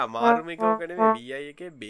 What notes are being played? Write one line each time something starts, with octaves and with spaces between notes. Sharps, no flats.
A#3
A3
A3